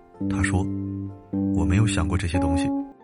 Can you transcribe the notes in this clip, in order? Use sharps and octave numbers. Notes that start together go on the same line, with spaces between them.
G2
G2
C#4